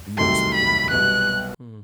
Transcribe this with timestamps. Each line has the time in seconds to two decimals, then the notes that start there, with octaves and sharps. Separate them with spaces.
0.18 C2 C3 D#3 F#3 A3 C6
0.54 B5
0.90 C2 B2 F#3 B3 F#6